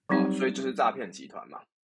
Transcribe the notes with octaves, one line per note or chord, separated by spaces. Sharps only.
F#3 G3 C4 D#4 G4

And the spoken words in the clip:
哦，所以就是诈骗集团嘛。